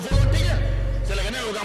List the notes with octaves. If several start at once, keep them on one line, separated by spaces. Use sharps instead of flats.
F#1 A#2